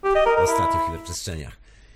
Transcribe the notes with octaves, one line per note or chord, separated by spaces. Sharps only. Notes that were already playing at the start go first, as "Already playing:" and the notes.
G4
D#5
A#4
A#4
E4